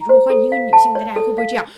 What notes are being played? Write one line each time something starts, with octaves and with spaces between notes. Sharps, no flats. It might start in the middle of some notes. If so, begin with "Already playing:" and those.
Already playing: A#5
C5
A4
F5
A5
C#5
A4
F5